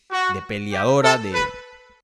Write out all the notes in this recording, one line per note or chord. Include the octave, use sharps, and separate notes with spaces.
F#4
G4
A4
B4